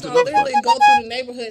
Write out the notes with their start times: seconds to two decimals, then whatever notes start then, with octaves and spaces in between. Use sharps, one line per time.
0.14 B4
0.34 G#5
0.54 G#5
0.67 A#5
0.80 G#5